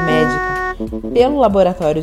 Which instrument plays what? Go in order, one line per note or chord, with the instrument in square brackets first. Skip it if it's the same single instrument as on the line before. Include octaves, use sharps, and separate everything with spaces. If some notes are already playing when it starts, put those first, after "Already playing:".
Already playing: [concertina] F#4
[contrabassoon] B2
A2
A2
A2
C3
B2
B2